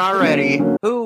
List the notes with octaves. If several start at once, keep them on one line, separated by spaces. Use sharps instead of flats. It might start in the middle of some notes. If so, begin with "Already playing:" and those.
D3 F#3 A#3 C#4
D3 F#3 A#3 C#4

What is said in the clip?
already. who